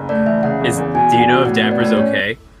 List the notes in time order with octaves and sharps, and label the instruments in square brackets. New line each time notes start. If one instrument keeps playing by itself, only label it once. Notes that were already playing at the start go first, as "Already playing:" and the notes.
Already playing: [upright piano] F#1
[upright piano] A3 [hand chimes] D5
[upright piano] E3 [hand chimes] E5
[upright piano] C#3 [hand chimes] F#5
[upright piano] E2
E2
[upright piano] B2 [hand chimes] G#5
[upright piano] D4
[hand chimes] F#5
[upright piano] F#4
[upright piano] A2 [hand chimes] F#5
[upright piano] B3
[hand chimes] D5
[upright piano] A2
[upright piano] C#4 [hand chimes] C#5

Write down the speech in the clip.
Is do you know if Dapper's okay?